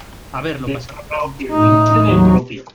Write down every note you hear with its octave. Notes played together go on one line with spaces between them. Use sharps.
A2 D#4
D#2 F#3